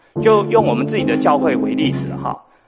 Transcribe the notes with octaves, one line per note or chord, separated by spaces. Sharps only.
D3 F3 A3 D4
D3 F3 A3 D4
D#3 G#3 C4
D#3 G#3 C4
C#2 C#3 F#3